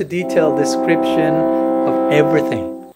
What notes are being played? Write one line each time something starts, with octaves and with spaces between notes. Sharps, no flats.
F#3 G3 C4 E4